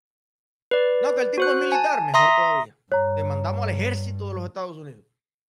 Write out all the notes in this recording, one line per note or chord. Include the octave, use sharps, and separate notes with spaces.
B4 D5
F#4 C5 F#6
G#5 A5
E5 A#5 C6 D#6 A#6
G2 C#5 A#5